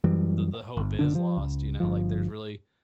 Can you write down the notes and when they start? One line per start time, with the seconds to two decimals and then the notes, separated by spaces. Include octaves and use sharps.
0.04 F#2 E3 G3
0.77 G1
0.99 F#1 D3 D4
1.15 F3
1.37 C#2
1.80 G1 F3